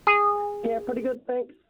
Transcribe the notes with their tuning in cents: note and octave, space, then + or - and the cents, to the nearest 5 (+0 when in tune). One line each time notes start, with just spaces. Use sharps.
G#4 -15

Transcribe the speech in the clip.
Yeah, pretty good, thanks.